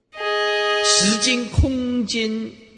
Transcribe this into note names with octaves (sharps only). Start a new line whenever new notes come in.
G#4 D#5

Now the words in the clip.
时间空间